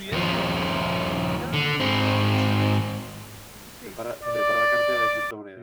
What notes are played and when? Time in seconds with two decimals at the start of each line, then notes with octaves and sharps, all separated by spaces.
0.12 D#2 F3
1.53 D3
1.80 G#2 C4
4.23 D5